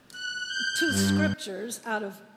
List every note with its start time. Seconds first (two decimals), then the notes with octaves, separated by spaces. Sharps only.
0.12 F#6
0.47 G6
0.88 G2